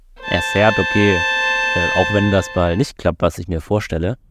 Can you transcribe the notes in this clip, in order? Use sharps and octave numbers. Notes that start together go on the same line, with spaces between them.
C5 A5